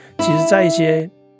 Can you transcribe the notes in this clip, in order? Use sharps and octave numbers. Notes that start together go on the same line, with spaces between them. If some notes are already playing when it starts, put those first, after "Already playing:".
E4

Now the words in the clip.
其实，在一些。